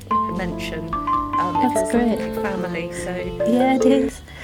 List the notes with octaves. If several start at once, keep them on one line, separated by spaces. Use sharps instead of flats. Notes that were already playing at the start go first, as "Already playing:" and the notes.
A3 C6
F3
E4
E4
D4 D6
C6
D4 D6
D4 C6
D4 A5
A4 E5
A3
C5
A4
F3
F3
F3
A4
F4 D5
A#3 C5
A#3 A4